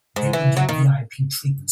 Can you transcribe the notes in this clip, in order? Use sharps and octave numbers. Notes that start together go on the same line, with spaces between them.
G#2
E3
F#3
D#3